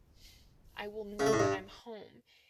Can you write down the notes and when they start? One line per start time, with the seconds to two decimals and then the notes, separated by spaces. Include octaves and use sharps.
1.19 C#3
1.26 A3
1.33 A2
1.40 G2